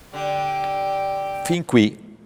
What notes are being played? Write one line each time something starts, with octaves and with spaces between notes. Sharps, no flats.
D3 G4